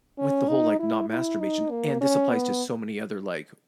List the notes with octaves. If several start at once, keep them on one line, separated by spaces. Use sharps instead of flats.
C#4
D#4
E4
E4
D#4
A#3
C#4
B3